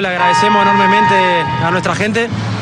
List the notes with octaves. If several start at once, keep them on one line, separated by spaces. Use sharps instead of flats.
G#4 A#5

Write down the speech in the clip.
Le agradecemos enormemente a nuestra gente